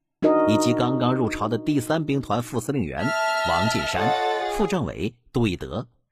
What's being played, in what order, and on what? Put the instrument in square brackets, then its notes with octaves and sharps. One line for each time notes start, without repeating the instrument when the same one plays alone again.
[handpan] D4 D#4 F#4 A#4 D#5
[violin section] E5 A5 F6
F4 A4 C#5 D#5 F#5 A6
G#4